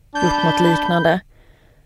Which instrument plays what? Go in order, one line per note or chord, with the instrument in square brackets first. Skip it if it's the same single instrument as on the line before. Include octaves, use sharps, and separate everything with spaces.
[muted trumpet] D4 [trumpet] A5 [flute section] B5 [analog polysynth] G6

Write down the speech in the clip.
gjort något liknande.